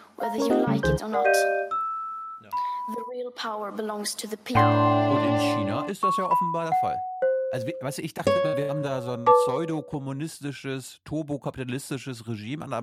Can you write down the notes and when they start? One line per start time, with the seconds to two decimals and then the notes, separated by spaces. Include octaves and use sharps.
0.20 F5 A#5
0.38 C#4 A#4 C#5
0.50 C4 D#4 F4 G4 D#5 F#5
0.67 C#3 G3 A3 C#4
0.83 C#2 D3 E3 G#4 C5 G6
1.12 A#4 D5 F#5
1.24 G4 D5 D#5 F5 G6 D#7
1.71 E6
2.53 B5
4.55 A2 D4 F#5 G5 C6
6.03 C#6
6.31 B5
6.72 F#5
7.22 C5
8.27 C#5
9.26 B4 A5 D6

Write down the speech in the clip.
whether you like it or not. Ja. The real power belongs to the people. Und in China ist das ja offenbar der Fall. Also, weißt du, ich dachte, wir haben da so ein pseudo-kommunistisches, turbokapitalistisches Regime an der